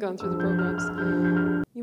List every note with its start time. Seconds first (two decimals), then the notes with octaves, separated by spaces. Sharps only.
0.20 G2 F3 E6
0.40 G6
0.59 F6
0.78 F6
0.97 G2 F3 G6
1.25 G6
1.37 F6